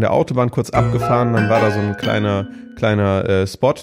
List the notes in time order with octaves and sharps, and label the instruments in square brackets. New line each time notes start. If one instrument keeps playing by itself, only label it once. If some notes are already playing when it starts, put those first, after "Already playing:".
[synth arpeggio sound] A#1 A#2 [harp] F#4 B4 [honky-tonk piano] E5
[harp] G#4 F5 E6
[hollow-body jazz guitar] F#3 G#3 [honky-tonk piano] F#6 G6 D7 [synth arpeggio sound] E7
[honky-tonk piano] G#3 C#5 G#5 [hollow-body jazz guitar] C5 E5 A5 [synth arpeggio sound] G6 E7
[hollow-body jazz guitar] A#3 C4 [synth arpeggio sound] G6 C#7 [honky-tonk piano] F#7